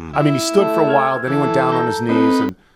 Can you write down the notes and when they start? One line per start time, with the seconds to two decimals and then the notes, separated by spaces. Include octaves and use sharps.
0.13 E4
0.52 A3
0.87 E6 F6 G#6
1.27 E3 A4
1.72 A#5 G6
2.09 A#3 C4 D#4 A4 B4